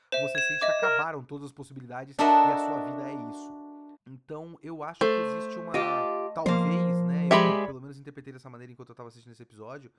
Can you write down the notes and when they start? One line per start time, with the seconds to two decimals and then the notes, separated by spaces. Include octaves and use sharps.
0.12 C5 E5 E7
0.35 G#6 E7
0.61 D#5 E5 D6
0.83 A#4
2.19 D4 F#4 A4 A#4 D#5 E5
5.01 A3 C5
5.74 F4 G4 D#5 A5
6.46 F3 A#3 C5
7.31 G#3 G4 C#5 D5 E5 B5